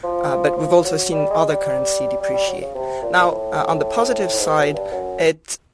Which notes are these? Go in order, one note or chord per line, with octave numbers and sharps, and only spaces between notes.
F3
F3
F#3
G3
G#3
G3
G3
G3
G3
F#3
C#3
C3
A#2
A#2
A2
A2
G#2
F#2
G2
F#2